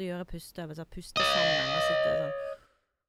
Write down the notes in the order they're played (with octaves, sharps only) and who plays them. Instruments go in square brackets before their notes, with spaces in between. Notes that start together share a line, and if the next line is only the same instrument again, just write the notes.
[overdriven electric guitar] C#5 D#5